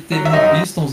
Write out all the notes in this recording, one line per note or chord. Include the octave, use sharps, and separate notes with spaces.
F#3
E5
F#2 D#4 D#5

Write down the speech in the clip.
teve no Pistons